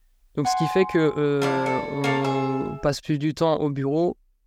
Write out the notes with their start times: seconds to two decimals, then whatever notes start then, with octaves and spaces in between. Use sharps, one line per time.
0.45 F#5 G#5 C6
1.42 F3 E4 D5 A5
1.66 A4
2.04 A#3 A4 F5 A5
2.24 G#4 E5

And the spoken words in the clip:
Donc, ce qui fait que on passe plus du temps au bureau